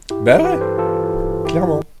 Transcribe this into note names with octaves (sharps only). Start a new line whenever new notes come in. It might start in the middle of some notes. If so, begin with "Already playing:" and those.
G2 E4 G4
E3
G4 B4
G2
A4 C5
E3 F4 A4
E3
G2
E3 E4 G4